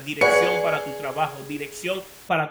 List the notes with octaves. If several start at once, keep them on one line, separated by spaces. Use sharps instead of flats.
G#4 B4 C#5 D5 F#5 C#7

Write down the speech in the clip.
dirección para tu trabajo, dirección para